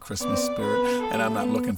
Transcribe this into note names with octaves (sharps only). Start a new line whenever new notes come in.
B3 D5
C4
B3
C4 B4
B3
B3
A4
G3
A3
B3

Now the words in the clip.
Christmas spirit, and I'm not looking